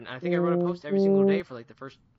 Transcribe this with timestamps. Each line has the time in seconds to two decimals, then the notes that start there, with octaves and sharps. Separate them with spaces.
0.24 F3
0.92 G3